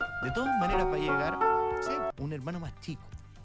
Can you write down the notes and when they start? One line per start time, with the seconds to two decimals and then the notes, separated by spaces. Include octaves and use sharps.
0.01 F5
0.23 F5
0.46 G5
0.61 D#6
0.73 F#3
1.08 C#4
1.41 A4
1.86 E5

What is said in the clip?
De todas maneras va a llegar Sí. un hermano más chico.